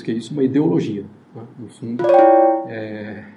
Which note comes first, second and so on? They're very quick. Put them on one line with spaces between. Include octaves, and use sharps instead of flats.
F4 D5 C#5 G5 E4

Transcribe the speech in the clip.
que isso, uma ideologia. Né? No fundo, é,